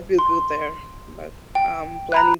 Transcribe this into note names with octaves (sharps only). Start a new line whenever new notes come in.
C6
G5
A#5 B5 F#6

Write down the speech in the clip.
feel good there. But I'm planning